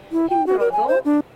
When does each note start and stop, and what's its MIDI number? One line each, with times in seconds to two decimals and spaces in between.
0.12 0.29 64
0.30 0.45 79
0.47 0.58 66
0.60 0.69 70
0.72 0.88 80
0.88 0.99 72
1.05 1.18 62